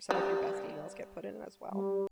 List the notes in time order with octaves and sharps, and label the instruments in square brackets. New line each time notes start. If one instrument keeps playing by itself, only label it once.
[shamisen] G3
[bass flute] G3